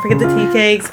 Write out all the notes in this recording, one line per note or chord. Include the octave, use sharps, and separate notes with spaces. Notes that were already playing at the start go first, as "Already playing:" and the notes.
Already playing: C6
C#3
F4